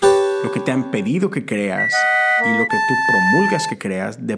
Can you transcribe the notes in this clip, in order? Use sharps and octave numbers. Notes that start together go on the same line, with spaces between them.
G4 B4 C#5 A5
B6
D#5 F#5
A#3
A5 A6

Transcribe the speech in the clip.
lo que te han pedido que creas y lo que tú promulgas que creas, de